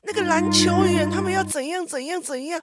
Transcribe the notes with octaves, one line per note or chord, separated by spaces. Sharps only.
G2 D#4 F4